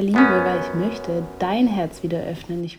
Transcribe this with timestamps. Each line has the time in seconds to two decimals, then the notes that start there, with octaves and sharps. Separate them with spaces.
0.14 F#2 B3 C#4